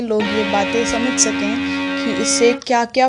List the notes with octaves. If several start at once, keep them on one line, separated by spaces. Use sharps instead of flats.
C#4 A#4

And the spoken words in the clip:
लोग ये बातें समझ सकें कि इससे क्या क्या